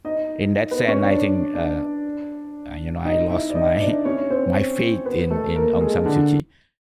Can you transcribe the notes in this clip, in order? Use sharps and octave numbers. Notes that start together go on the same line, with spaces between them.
D#4 D#5
B3 B4
C#4 C#5
D4 D5
D4 D5
D#4 D#5
E4 E5
D5
D#4 D#5
D4 D5
C#4 C#5
C4 C5
B3 B4
A3 A4
A#3 A#4
G#3 G#4
D3 D4